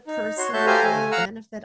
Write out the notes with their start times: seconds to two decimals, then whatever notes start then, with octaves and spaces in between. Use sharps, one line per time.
0.07 D#4
0.38 F#4 C#5 C6
0.53 A3 F#4 C#5 E5 A5 G6
0.66 G4 A4 C5 F5 G#5 A#5
0.83 A3 G#5
1.12 F5 F#5 A#5 E6 F6